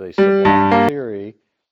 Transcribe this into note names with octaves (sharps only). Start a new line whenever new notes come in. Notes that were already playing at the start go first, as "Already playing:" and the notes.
G3
G2
A#3